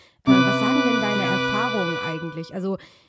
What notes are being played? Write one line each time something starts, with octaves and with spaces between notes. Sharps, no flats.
C3 B4 D6